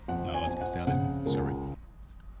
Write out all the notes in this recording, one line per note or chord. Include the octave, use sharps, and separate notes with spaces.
F2 F#5
G#5
F2
F#5
C#3 F#5
C#2 A#4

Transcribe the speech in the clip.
Now let's get started. Sorry.